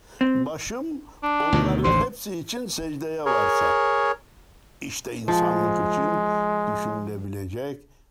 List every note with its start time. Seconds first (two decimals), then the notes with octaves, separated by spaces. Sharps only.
0.21 C4
1.23 D4
1.53 D2 B2 D#3
1.84 A1 D#2 D3 C5
3.26 G#4 A#4 C#5
5.28 F3 G#3